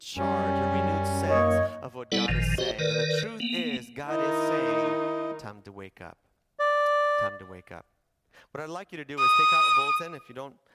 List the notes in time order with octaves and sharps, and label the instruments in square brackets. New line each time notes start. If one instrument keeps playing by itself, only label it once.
[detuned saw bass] F#2 [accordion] G3 C#4
[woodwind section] D#3 A#3 C#5 [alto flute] D#5
[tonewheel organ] G3 B3 E4 A4 D5 F#5
G#1 A#2 D#3 F3
F#4 G4 C5 D#5
D#3 A#4 B4 D5
A#3 B3
[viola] D#3 D#4 [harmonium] E4 D#5
[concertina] D5
[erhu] D#6